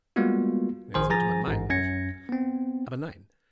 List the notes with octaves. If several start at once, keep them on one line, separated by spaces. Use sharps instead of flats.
G3 G#3 A#3 B3 F4 F#4
A#1 D#3 C5 G#5 C6
F3 G#4 G#5 A#5 A6 A#6
A1 G#2
F#2 C#4 G#6 A#6 C#7
B3 C4